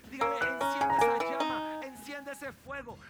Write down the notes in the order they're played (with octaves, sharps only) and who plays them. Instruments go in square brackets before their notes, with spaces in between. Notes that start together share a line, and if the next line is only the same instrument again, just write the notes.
[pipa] A#3 [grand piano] E6
[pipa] E3 [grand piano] F#6
[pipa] C#4 [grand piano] A#5
[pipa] C#3 [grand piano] G#5
[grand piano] A#5
[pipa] A#3 [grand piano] G#5
[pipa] E3
D#4